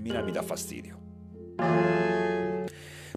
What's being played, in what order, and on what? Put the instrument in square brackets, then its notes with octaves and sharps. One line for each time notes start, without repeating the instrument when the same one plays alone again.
[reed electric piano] F2 G#3 [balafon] G4
[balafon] E3 A#3 [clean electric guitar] F#3 [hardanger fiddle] A3 G#4 [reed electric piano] F4